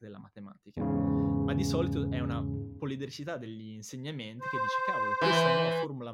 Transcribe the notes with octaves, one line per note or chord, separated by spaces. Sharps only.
E2 G#2 C#3
C5
E3